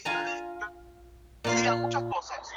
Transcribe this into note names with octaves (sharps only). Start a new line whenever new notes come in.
F4 G#5 A#5
A#2 F4 C6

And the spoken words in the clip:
yo, de, yo sí a muchas cosas.